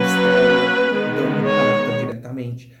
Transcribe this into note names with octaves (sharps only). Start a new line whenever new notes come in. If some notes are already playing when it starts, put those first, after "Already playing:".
Already playing: F#3 A#3 C#4 B4
D#3 G#3 B3
C#5